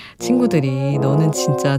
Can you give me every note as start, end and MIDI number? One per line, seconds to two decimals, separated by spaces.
0.20 0.60 46
0.20 0.60 53
0.62 0.89 61
0.92 1.33 44
0.92 1.33 52
0.92 1.33 56
0.92 1.33 57
1.34 1.68 60
1.34 1.68 66
1.34 1.68 72
1.34 1.68 74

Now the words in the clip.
친구들이 너는 진짜